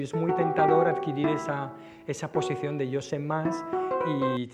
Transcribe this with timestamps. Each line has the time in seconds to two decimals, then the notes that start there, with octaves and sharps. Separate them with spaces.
0.13 A4
0.29 F#4
0.41 G4
0.59 G4
0.68 F#4
1.24 E4
2.35 F#4
3.45 E4
3.73 F#4
3.91 C5
4.01 B4
4.22 C5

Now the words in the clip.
Y es muy tentador adquirir esa, esa posición de yo sé más y